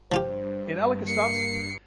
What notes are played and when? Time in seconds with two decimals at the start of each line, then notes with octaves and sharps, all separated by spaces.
0.12 G2 F3 F4 G4 C5
1.07 A#3 C7 C#7